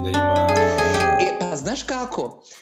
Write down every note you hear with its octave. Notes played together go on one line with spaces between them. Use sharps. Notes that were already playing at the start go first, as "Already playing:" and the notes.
Already playing: C4
D4
E4
G#4
A4
G#4
G4
G#4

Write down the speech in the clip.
da ima... Uh... E, pa znaš kako,